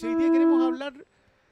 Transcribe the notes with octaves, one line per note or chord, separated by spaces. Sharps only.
E4